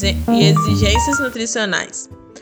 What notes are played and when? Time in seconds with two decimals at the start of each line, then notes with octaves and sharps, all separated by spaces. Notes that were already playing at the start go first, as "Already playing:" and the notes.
0.03 D#2
0.28 A#3
0.41 D#3
0.56 D6
0.68 G2
0.82 D2
0.95 A#5
1.13 F6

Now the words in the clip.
exigências nutricionais.